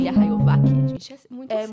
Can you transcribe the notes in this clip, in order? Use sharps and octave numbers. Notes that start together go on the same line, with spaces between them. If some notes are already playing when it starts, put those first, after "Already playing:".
Already playing: C4
G#3
C#3
C4